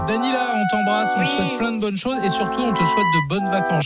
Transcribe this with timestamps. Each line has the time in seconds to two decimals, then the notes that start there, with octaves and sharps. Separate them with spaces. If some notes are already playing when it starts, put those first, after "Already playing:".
Already playing: A3 C4 G4
0.18 F#5
0.81 B3 D4 F#4
2.09 A3 C4 F#4 G5
2.73 B5
3.36 B3 E4 G4 G5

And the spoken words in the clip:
Danila, on t'embrasse, on Oui. te souhaite plein de bonnes choses et surtout on te souhaite de bonnes vacances.